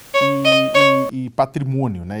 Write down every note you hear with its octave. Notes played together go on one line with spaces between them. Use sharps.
C#5
D#5
C#5